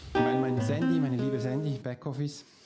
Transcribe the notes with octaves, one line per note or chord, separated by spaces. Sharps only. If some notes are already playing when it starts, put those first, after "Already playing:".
B3 D#4 G4
A2 B3
C4
G#3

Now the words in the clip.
weil mein Sandy, meine liebe Sandy, Backoffice,